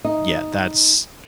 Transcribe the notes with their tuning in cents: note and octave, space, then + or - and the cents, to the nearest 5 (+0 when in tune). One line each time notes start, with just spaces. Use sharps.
D#4 +0 D#5 +0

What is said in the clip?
yeah, that's